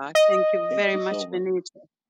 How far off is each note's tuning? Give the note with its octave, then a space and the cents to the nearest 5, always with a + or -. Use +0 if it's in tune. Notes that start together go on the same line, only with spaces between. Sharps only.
D#5 -5